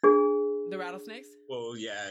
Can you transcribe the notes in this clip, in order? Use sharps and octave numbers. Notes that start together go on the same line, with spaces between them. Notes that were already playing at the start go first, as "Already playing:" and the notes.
D4 G#4